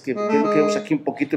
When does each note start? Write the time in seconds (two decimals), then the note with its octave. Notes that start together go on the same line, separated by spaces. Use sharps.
0.15 G#3
0.28 A3
0.43 G#3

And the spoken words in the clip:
que, es, lo que vemos aquí un poquito